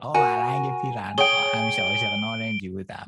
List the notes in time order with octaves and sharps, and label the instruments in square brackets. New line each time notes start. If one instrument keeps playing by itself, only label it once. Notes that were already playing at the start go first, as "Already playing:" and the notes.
[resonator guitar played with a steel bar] F#4 [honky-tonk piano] A#4 [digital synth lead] G#5
[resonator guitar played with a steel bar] G#4 [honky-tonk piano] C#5 G5 [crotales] D7 G7